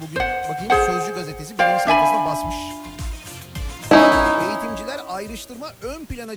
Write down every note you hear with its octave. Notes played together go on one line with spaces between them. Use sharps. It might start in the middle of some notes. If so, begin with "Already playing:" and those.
C5 F#5
G#4 C5 F#5
C5 D5 F5 G5
D4 E5 G#5 B5
C#4 D#4 E4